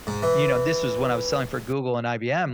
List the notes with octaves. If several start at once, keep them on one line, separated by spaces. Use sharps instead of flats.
G#2
E3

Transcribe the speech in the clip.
you know, this was when I was selling for Google and IBM.